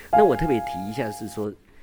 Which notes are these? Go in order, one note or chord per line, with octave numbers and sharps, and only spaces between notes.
F5 G#5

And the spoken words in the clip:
那我特别提一下是说，